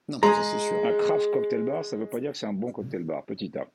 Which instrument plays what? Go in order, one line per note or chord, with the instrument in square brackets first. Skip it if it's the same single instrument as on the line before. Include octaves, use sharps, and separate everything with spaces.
[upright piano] G#3 [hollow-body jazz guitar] G#4 A#5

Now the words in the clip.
non ça c'est sûr Un craft cocktail bar, ça veut pas dire que c'est un bon cocktail bar, petit A.